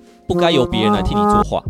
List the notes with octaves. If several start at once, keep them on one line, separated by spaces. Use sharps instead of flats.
F3
F3
F#3
G#3
F#3
G#3